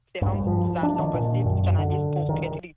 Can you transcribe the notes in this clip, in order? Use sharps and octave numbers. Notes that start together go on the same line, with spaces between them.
G2
F3
D4
D#3
A#2
F#2
D3
D#3